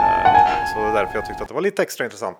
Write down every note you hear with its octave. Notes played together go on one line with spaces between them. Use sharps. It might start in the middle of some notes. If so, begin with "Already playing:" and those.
Already playing: G#5 A5
F#5
G#5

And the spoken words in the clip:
Så det är därför jag tyckte att det var lite extra intressant.